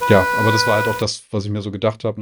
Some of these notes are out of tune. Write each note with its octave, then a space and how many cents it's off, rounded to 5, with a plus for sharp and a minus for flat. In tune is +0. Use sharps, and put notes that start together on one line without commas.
B4 -10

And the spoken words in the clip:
Ja, aber das war halt auch das, was ich mir so gedacht habe.